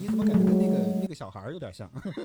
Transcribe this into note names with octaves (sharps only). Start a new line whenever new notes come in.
A3
G#3
F#3
G#3